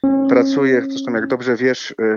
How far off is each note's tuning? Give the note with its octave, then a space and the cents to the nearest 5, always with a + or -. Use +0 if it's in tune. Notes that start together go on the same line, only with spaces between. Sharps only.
C#4 -35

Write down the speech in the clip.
pracuje, zresztą jak dobrze wiesz,